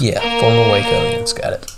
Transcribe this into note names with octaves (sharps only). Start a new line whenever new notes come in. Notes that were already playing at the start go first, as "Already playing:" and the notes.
A#3 A#4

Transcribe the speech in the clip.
Yeah, former Wacoians. Got it.